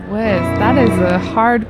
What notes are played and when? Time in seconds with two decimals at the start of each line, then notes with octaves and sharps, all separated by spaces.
0.25 F#2 B2 E4